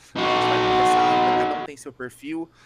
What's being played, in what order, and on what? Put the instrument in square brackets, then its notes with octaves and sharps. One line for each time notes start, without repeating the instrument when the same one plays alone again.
[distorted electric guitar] D#4 F#4